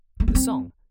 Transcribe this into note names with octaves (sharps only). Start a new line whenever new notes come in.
A3
B3
C4